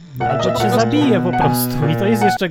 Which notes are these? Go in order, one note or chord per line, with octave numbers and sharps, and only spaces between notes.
A#2 F#5
E5
D#5
E5
A#2 F#5
B2
F#5
B2 G#5
A#2
F#5